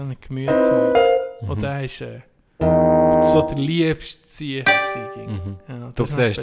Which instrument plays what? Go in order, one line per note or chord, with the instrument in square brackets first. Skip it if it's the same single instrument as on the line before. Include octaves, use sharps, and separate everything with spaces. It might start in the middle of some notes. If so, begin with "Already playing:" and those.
[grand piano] C4 D#4 E4 [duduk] B4
[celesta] A#4 C5 [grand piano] F5
[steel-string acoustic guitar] E2 [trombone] D#3
[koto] G4 D5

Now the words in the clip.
ein Gemütsmoor. Mhm. Und der ist äh, so der liebste Sieg gewesen. gegen- Mhm. Ja, Du siehst